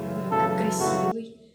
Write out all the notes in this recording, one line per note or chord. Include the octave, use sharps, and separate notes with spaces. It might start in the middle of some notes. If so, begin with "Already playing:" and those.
Already playing: F#2 C#3 E3 A3
F#2 C#3 E3 A3 A4
F#2 C#3 E3 A3 F#4